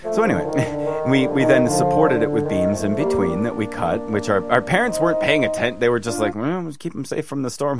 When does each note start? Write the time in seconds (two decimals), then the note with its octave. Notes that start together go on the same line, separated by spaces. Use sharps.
0.04 F3 A3
0.24 D3 F3
0.44 D#3
0.64 D3
0.85 D#3
1.12 D3
1.22 G3
1.30 F3
1.38 D#3
1.64 D3 F3
2.05 D3
2.45 D#3
2.71 F3 A3
2.98 G3 A#3
3.25 A#3 D4
4.86 C4 D#4
6.07 D4 F4